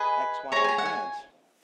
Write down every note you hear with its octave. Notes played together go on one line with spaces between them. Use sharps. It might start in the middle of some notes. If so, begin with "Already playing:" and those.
Already playing: G#4 B4 D#5
G#4 C#5 A#5
G#5
A#5
F#5
G#5